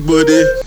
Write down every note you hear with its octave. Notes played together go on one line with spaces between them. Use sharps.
A#4
C5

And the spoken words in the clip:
birthday,